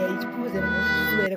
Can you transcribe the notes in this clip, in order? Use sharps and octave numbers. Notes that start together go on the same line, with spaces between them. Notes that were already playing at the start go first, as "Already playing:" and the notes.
Already playing: E3 G3 B3 B4
D#2 D#3 A3 B4